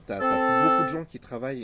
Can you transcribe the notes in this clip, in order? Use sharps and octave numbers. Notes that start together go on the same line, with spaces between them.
C4 A4